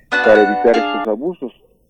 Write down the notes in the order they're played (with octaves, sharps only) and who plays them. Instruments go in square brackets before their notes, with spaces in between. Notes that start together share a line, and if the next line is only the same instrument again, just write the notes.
[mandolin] B3 D4 F#4 F#5
F5
F#5
D4 G#4 F5